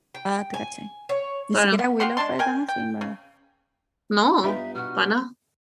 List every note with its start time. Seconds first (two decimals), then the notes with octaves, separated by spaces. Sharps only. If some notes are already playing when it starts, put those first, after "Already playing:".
0.15 G5
0.54 G#5
1.09 C#5
1.79 B3
2.00 F4 G4 F#5 C6
2.17 G#3 D4 A5 C6
2.39 A#4 G5 G#5
2.68 G5
3.01 C#3
4.44 G2 B3 D#4 F4 B4 E5 G5
4.75 B2 F#4 F6